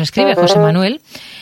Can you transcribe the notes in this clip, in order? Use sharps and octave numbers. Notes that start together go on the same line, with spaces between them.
G3
F3
G3
G#3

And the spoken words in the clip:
escribe José Manuel